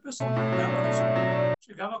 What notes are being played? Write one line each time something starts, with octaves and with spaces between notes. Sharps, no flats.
B2 A3
A2
F#3
D4
A3
A2
F#3
D4